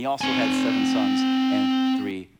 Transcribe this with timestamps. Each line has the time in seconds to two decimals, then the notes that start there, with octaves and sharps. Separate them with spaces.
0.21 C4 G#5